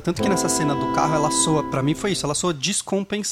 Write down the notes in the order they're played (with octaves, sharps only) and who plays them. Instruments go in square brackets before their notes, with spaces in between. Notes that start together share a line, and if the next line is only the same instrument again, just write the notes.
[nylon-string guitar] C3 A3 B3 [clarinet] E4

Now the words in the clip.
Tanto que nessa cena do carro, ela soa, pra mim foi isso, ela soa descompensada.